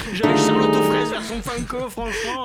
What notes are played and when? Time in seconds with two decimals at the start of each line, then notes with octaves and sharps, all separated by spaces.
0.23 D3 D#3 G3 A3 D#4 F4 G#4